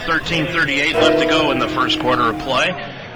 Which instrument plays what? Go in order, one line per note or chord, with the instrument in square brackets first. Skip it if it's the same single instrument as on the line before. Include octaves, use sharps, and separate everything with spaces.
[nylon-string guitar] D#4 F4 G4 A#4 B4 E5